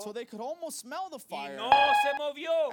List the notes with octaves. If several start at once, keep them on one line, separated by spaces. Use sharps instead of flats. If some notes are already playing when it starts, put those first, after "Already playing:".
G#5